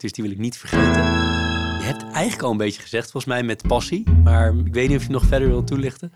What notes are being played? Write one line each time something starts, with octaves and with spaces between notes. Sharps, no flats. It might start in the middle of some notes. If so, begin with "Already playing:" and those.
E2 A2 C3 E6 G#6
C#4
E2 A#3
A#2
A2
A#1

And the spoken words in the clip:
Dus die wil ik niet vergeten. Je hebt eigenlijk al een beetje gezegd, volgens mij met passie. Maar ik weet niet of je nog verder wil toelichten.